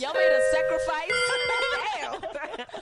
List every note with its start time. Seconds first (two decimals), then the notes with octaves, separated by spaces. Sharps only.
0.14 C5 D#5
1.10 B4 F6 C7